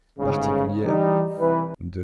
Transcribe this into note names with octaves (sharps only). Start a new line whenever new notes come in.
G1 G#2 C#3
E3 G3 D#4
C2 E3 B4